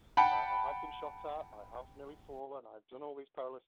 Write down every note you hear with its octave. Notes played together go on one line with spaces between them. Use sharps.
F#5 G5 A5 B5